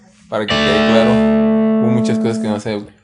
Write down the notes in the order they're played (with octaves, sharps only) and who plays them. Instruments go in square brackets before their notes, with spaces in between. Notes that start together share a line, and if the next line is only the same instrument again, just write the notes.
[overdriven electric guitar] A3 D5